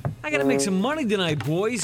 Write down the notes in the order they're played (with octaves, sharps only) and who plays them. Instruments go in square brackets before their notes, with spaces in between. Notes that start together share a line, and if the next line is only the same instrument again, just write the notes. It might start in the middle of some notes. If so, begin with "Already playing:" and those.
[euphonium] C#3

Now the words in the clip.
I gotta make some money tonight, boys.